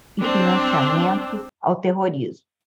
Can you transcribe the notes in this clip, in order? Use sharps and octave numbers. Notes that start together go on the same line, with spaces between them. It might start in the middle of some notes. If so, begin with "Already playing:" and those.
C4 D4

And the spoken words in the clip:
e financiamento ao terrorismo